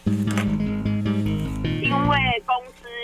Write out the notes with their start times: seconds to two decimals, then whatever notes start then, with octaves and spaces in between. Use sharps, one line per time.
0.06 G#2 G3
0.27 G#2
0.33 G3
0.46 G#1
0.60 G#3
0.66 G#1
0.85 G#2 G#3
1.05 G#2 G3
1.25 G#1 D#3
1.45 G#1
1.64 A#2 D#3
1.85 A#2
1.91 F3
2.04 A#1